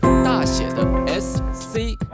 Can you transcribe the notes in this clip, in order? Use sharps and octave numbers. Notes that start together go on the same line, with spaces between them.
C3 F3 C4 C5 C6
C3 F3 C4 C#5 C#6
C5 C6